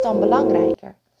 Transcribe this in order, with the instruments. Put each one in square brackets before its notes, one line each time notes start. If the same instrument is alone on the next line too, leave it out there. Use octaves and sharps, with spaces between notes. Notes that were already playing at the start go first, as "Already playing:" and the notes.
Already playing: [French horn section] C5
A2 F#3 A#3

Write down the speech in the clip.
dan belangrijker?